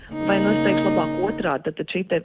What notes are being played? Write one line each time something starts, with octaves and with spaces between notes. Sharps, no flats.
C#3 A#3 D#4